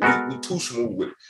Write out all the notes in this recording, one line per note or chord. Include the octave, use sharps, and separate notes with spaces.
G#3 B3 F#4 A4 A#4